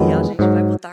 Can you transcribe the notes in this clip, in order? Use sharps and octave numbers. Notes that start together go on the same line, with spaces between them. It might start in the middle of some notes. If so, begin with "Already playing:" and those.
Already playing: F2 D#3 F#3 G#3 B3
G#2 F#3